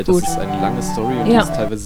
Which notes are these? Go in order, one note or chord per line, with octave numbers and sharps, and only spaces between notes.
G5
E3 F#5
D3
F#5
F#3 G5
A5
G5
D3
E3 F#5
F#5
E5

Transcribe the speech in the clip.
ich das gut. ist eine lange Story und Ja. die ist teilweise